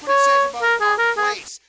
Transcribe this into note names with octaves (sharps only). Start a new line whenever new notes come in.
C#5
A#4
G#4
A#4
G#4